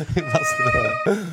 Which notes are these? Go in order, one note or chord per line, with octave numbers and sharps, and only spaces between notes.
D#5